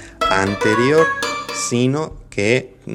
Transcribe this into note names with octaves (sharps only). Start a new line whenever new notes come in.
E5
D5
B4
C#5
C#5
D5
D5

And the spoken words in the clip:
anterior, sino que